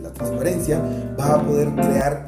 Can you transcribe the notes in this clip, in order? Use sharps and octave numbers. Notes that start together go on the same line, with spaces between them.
A#2 G3 B3 D5
D#5
A#2 G3 B3 E5
E2 C#3 F3 A3 C4
C#3 F3 A3 C4 F5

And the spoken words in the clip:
la transparencia, vas a poder crear